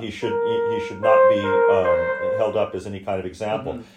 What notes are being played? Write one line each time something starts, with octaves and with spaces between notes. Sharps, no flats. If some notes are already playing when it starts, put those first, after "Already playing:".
A#4
C5
A#4
C5